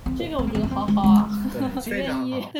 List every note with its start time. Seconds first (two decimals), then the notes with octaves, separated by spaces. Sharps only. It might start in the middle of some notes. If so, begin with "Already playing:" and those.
0.06 C4
0.39 C4
0.47 A#3
0.55 C4
0.63 C#4
0.71 C4
0.88 G#3
1.04 G#3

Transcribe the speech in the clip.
这个我觉得好好啊，对， 非常好。